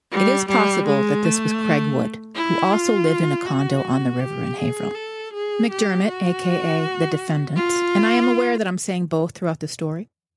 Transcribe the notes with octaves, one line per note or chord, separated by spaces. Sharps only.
G3
G3
G#3
A3
E4
F4
F#4
G4
G#4
A4
G#4
G4
F#4
F4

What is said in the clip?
It is possible that this was Craig Wood, who also lived in a condo on the river in Haverhill. McDermott, aka the defendant, and I am aware that I'm saying both throughout the story.